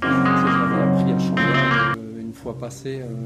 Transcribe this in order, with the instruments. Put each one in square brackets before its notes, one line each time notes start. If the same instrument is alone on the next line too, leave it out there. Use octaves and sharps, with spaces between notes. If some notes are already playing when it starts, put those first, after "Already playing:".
[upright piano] F#2 C#3 F#3 C4 D#4 [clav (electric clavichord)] A#3
[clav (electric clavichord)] G#3
A#3
[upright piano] F#2 C#3 F#3 C4 D#4
[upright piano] C#2 C#3 F3 A#3 [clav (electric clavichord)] C4
[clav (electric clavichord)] C4
A#3